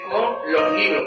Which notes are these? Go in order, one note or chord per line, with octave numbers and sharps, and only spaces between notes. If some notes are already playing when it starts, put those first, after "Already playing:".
Already playing: C#5
C5
D#4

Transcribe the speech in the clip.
con los libros,